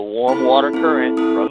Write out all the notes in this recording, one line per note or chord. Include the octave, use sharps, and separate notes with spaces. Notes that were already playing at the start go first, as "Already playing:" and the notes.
C4 E4 A4 B5
C4 E4 A4
C4 E4 A4 D#6